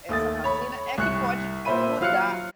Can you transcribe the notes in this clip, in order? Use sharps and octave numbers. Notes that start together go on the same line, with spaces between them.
D#2 A3 D#6 A6
C#5 B5
C2 C#6 F#6 C#7
A#2 C5 E5 B5 D#7
F#3 F4 F5 F6 F#6 C#7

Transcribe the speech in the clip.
essa vacina, é que pode mudar